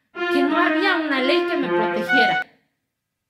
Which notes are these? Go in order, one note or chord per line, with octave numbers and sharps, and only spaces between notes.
F4
D#4
F4
F3
F#5